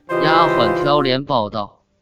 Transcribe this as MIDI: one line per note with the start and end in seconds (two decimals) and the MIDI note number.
0.10 0.84 49
0.10 0.84 52
0.10 1.12 65
0.10 0.83 67
0.10 0.96 72
0.10 0.83 75
0.10 0.83 77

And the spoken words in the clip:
丫鬟挑帘报道